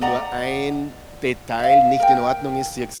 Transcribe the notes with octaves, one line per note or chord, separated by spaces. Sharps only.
D5 D#5 F#5 A#5
E5 F5
A#4 G5